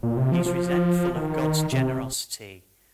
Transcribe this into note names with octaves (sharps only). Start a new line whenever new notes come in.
A#2
C3
F3
F3
D#3
C3